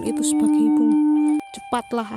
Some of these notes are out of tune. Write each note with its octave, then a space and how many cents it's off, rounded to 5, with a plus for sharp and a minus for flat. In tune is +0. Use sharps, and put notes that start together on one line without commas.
D4 +40